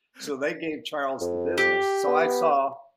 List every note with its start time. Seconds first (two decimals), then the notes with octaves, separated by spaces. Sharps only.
1.21 F2
1.58 G4
2.07 B3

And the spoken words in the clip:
So they gave Charles the business. So I saw